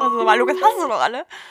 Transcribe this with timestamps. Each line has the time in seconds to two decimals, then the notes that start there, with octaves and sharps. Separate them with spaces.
0.01 A#4 C#6
0.20 F#4
0.42 F#4
0.62 C#5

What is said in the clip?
Also, mal, Lukas, hast du doch alle?